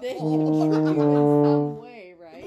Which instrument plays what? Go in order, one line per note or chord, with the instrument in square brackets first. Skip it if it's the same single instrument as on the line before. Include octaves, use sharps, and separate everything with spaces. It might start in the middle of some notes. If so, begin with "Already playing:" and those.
[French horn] D#3
D3